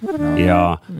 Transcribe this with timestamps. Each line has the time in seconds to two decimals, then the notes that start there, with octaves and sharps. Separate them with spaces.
0.02 A3
0.07 G4
0.12 D#4
0.18 D4